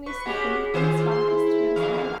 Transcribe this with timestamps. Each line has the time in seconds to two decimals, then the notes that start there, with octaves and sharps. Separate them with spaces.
0.06 B4 C#6
0.26 G#3 C#4 F#4 G4
0.74 D#3 F4 G#4 C5
1.11 C6
1.28 E4
1.76 E2 D3 F5